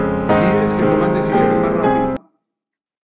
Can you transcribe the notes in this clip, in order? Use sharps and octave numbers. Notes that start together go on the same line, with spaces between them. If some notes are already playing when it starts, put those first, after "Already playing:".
Already playing: F2 C#3 G#3 C4
G#2 D#3 G#3 C4 D#4 D#5
C3 D#3 G#3 C4
A#2 F3 G#3 C4 G4 G5
C3 G3 C4 G#4 G#5